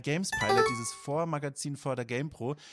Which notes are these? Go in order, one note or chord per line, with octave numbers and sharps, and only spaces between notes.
A5
B5
G4
A4
C#6